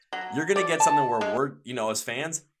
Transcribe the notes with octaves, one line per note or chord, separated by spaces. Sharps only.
F#3
D5
A5
G#3